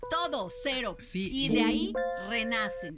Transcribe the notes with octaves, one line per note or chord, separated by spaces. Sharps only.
B4
A3 A#3 D#4
C5 F5 A6